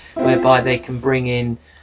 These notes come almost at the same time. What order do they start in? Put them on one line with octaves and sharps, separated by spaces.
E4 C4 F4 E5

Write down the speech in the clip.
whereby they can bring in